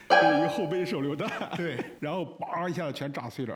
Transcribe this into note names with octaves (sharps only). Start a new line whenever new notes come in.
D5 G5 G#5